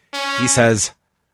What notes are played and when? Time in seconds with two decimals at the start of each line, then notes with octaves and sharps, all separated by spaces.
0.14 C#4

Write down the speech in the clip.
He says,